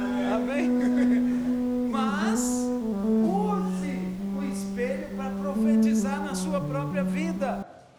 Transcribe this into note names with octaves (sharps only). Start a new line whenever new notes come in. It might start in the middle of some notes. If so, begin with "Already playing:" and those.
Already playing: B3
B3
B3
A3
G3
A3
B3
A3
G3
A3
F#3
G3
G3
A3
A3
G3
F#3
D3
F#3
G3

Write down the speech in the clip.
Amém? Mas use o espelho para profetizar na sua própria vida.